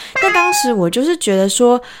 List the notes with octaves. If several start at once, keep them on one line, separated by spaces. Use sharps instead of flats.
C5
E5
G#4
G#5